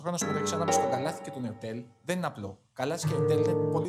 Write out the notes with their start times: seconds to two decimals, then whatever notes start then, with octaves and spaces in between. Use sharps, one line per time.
0.22 G2 G#4 E6
0.68 A2 F#3 A#4 C#5 G5
3.02 A2 D3 D#3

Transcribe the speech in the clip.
χρόνο συμμετοχής ανάμεσα στον Καλάθι και τον Ερτέλ δεν είναι απλό. Καλάθι και Ερτέλ είναι πολύ